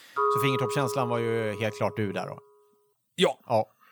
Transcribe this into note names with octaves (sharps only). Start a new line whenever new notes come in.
G#4 B5 C#6 D#6 F6